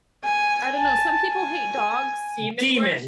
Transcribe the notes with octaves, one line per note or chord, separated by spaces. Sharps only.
G#5
A5
G#5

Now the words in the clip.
I don't know. Some people hate dogs. Demon Demons.